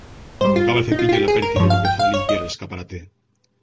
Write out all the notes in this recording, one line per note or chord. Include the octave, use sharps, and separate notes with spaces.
G#2 G3 C5
F4
D#4
F4
F4
G4
G#4
A#4
G2 F3 C#5
F5
G5
F5
C#5
D#5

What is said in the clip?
Colocaba el cepillo en la pértiga y empezaba a limpiar el escaparate.